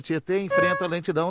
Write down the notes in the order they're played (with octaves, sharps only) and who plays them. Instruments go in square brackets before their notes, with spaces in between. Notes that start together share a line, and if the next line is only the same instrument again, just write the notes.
[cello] C#5